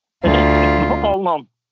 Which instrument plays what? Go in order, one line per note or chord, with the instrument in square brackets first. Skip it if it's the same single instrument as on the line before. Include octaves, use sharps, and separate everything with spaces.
[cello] D2 F4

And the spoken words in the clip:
rett utenfor pallen, han.